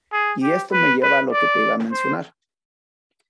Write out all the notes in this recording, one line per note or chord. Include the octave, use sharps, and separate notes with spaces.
G#4
G4
B4
B4
D5
C5